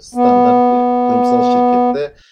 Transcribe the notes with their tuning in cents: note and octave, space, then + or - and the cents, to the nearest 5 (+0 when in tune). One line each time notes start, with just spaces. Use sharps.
B3 -5